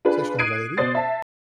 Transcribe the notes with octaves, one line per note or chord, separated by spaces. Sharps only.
D4 F4 G#4 B4
D#6 F#6 G#6 C7 D7 D#7
B2 C5 D5 D#6 A6 C7
E5 A5